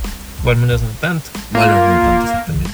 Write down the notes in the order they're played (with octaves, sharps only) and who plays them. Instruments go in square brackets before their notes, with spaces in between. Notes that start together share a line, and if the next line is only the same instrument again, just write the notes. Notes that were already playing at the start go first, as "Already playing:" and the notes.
[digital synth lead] A#3 [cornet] F4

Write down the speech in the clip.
O al menos no tanto. Bueno, no tanto exactamente.